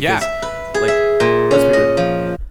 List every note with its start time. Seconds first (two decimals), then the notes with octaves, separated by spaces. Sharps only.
0.21 E5
0.42 B4
0.74 G#4
0.88 E5
1.20 A#2
1.51 C#4
1.73 D#5
1.97 F3